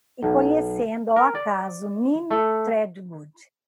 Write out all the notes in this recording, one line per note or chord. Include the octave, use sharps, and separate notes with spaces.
B1
A#4
D5
A3